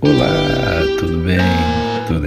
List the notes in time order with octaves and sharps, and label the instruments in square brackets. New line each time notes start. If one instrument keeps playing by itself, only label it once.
[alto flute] E4 [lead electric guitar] G4
[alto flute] A#3 [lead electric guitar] A#4 G#5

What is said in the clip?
Olá, tudo bem? Tudo